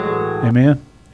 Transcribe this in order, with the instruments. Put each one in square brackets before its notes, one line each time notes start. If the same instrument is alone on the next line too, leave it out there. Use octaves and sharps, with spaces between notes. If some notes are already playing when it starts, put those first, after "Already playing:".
Already playing: [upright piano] A2 E3 A3 [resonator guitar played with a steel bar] F#3 G#3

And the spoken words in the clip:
Amen.